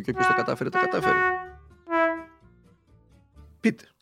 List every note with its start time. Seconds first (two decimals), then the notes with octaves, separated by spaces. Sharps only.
0.17 F#4
0.75 F#4
1.03 F#4
1.89 E4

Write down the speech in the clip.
και όποιος τα κατάφερε, τα κατάφερε; Πείτε,